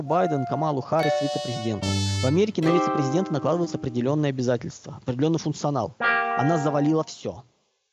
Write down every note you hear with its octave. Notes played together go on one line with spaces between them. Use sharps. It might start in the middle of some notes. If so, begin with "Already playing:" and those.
F5
F#4 D5 F#5
G2 A4
D#4 G4 C5 E5
A#3 G4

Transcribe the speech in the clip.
Байден Камалу Харрис вице-президентом. В Америке на вице-президента накладываются определенные обязательства, определенный функционал. Она завалила все.